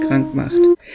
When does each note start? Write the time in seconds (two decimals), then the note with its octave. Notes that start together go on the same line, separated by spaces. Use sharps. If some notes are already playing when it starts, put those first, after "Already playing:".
Already playing: D#4
0.50 F4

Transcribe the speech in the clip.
krank macht.